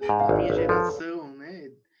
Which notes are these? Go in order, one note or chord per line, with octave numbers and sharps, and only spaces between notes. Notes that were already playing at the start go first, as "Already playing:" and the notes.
Already playing: G#4
G#2
F5
G#1 D5
G#1 C#5
B4
F3 A4